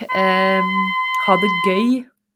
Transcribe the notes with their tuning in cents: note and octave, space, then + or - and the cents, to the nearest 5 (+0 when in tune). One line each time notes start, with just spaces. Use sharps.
C6 -35